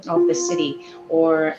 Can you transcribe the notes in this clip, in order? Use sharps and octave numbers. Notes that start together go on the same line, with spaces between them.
F4
F4